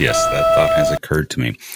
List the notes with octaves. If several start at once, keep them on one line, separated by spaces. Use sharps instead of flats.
E5